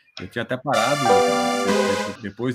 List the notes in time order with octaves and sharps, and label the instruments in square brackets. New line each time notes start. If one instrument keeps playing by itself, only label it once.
[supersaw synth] D5 F5 D6
[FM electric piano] B3 G4
[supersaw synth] G#3 B4 C5